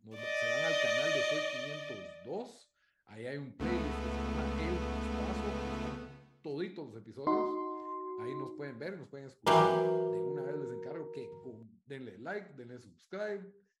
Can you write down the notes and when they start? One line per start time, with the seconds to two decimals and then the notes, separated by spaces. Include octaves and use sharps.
0.18 D5 D#5
3.60 C#2 A3 B3
7.27 D#4 F#4 C6
9.47 E3 F#3 G4 A#4